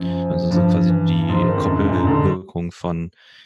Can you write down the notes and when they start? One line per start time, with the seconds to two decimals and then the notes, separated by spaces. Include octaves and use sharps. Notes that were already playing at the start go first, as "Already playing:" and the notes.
Already playing: F#2 F3
0.51 G2 F3
0.89 E3
1.29 G#2 F3
1.42 G2
1.48 D#3
1.55 F2
1.68 F#2
1.77 G2
1.87 F#2 A#2
1.98 G2
2.07 G#2 D3